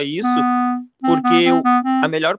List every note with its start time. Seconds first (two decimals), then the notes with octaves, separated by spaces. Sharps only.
0.23 B3
1.03 C4
1.24 B3
1.44 C4
1.64 B3
1.85 C4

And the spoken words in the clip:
isso, porque a melhor